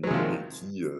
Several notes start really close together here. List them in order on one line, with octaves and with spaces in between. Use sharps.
F#3 G#3 C3 F3 D#3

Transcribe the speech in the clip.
et qui,